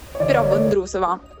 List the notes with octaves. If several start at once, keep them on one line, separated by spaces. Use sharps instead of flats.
C#5
D3 D5
A#3 C#5
A#3 D5